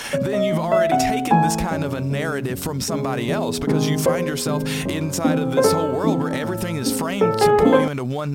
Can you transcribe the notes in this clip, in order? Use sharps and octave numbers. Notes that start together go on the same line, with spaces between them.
C3 C#5
D#5
E3 A3
E5
C3 F#5
E3 A3 G#5
F#2
C#3 G#3
F#2
C#3 G#3
E2
C3 D#3 G#3
E2 C5
C3 D#3 G#3
F#2
E3 C4
C5
F#2 A4
E3 C4
A2
G#3 C4
A2 A4
G#4
G#3 C4 A4
C5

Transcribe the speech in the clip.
then you've already taken this kind of a narrative from somebody else because you find yourself inside of this whole world where everything is framed to pull you into one